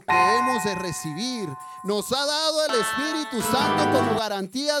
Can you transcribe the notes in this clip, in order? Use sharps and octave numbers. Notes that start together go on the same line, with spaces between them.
F#5 A5 C6 A#6 D#7
A3
A3 A#3 B4 E5
G#2 D#3 B3 G4
F#4 G5
E4 C#6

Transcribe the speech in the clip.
que hemos de recibir. Nos ha dado el Espíritu Santo como garantía